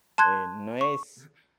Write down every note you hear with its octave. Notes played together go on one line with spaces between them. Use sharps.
A5 C6 F#6 G#6
C#6